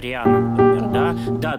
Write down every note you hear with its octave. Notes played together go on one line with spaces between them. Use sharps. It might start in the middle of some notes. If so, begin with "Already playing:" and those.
A#2 G4
A#2 G4
A#2 G4
A#2 G4